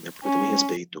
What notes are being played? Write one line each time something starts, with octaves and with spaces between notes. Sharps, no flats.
C#4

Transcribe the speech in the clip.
né? Porque eu também respeito.